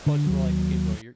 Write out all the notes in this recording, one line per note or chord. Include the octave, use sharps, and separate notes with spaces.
D3
D#2 F#3